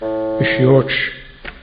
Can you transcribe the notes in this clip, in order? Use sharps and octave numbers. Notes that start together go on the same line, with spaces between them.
A2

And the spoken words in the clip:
اشيوش